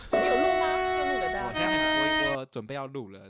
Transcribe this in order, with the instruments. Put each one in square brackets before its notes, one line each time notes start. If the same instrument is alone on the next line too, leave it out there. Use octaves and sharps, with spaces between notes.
[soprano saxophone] F#4 [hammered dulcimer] E5
[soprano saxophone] D#4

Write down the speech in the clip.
你有录吗？你有录给大家看？我现在还没，我我准备要录了。